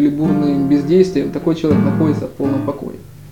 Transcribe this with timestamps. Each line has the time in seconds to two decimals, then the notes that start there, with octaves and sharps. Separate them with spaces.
0.24 F3 G3 D#4 F4
1.71 A2 D#3 F3 G3 G#3 A#3
2.44 A2 D4 D#4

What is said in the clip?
или бурным бездействием, такой человек находится в полном покое.